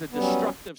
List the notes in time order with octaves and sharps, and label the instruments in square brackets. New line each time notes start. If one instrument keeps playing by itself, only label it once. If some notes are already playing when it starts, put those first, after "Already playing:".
[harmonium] B3
G3
F#3
C#4